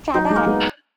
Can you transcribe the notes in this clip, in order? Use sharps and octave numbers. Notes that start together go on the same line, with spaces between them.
F#3 D#4
G#3
A#3
G#3 B3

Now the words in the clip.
炸弹，